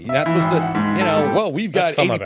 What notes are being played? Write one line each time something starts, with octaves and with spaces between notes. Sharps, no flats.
E5
E3
G#1
F#5
G#2
A4
G3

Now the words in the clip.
You're not supposed to, you know, well, we've got That's some of eighty it.